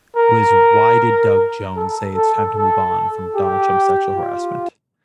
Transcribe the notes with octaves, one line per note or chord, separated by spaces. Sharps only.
A#4
A4
A4
A4
G4
F4